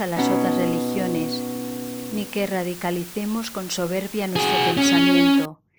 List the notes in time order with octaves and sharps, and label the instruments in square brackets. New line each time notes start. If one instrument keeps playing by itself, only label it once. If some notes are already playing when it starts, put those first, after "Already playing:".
[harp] B2 C#4 D#4
[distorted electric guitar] F#4 G#4
C#4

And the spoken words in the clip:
a las otras religiones, ni que radicalicemos con soberbia nuestro pensamiento,